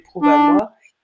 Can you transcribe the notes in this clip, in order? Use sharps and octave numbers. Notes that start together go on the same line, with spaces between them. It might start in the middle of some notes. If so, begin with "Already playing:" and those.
D4